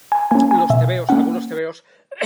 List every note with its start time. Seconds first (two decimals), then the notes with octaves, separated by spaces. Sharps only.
0.12 G#5
0.31 A#3 C#4 G#5
0.51 G#5
0.70 B2 E5
1.09 A#3 C#4 F#5